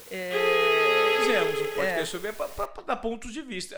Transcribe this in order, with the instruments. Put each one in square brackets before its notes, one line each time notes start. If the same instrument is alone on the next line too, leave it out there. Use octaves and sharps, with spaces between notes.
[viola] G#4 A4